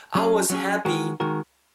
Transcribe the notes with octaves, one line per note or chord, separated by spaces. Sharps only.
F#3 C#4 G#4
F#3 C#4 G#4
D#3 G#3 F#4 A#4
D#3 G#3 F#4 A#4